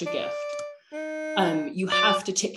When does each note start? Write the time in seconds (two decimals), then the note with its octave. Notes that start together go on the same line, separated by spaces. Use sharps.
0.06 D5
0.93 D#4
1.92 F#3 D5